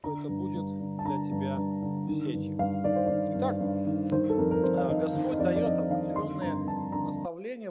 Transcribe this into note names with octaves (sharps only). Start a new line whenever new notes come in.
D3 A#5
G2
G2
D3
A5
D3 A#5
G2
G2
D3
D#3
G2
G2 F5
D#3 D5
C5
D#3 D5
G2
G2
D#3
D#3 C5
A4
F2 A#4
A#4
F2 C5
F5
D#3 D#5
D#3
D#5
F2 D5
D5
F2 D#5
D#3 F5
D3 C6
G2 A#5
G2 A5
D3 A#5